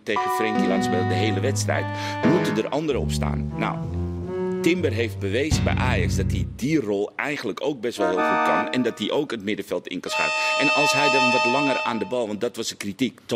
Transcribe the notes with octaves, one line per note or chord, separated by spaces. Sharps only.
F#4 B5 D6
G3 B3
G#2
D4
D#3 E3 G#3
D2
E3
F2
F#3
G2
C2 F#2 A#2 C#3
D#4 F4
A#3 D#4 F#5 A5 D6 D#6
D#5 A5